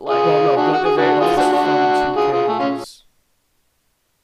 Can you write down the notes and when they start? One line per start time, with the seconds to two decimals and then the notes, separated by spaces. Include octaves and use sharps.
0.09 F4 G#4
0.56 D4 F#4
0.72 F#4
0.85 G#4
0.97 D4 F#4
1.20 F4 G#4
1.37 D4 F#4
1.52 D4 F#4
2.16 F4 G#4
2.32 F4 G#4
2.48 A3
2.59 C#4 F4